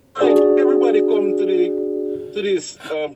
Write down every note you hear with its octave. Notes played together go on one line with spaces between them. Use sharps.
D4 F#4 G#4 D5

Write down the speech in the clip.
like everybody come to the to this um,